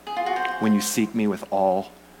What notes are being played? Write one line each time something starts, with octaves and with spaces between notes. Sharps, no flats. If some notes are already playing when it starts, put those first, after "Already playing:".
G#4
F4
F#4
C5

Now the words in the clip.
when you seek me with all